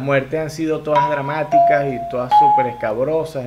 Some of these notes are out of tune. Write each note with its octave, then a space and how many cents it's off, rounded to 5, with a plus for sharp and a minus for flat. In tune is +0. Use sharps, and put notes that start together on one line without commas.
B5 -30
F5 -25
G#5 +20